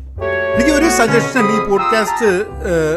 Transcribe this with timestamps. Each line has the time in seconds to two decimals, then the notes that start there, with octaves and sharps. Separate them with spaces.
0.21 A3 F#4 G4 C#5
0.81 A3 B3 F#4
1.07 B2 D3 C#4
1.37 F2 D3 C4 G#4 B5 D#6
1.78 G5 A#5 C6 D#6 E6
2.07 A5 A#5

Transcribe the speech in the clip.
എനിക്ക് ഒരു സജഷൻ ഈ പോഡ്കാസ്റ്റ്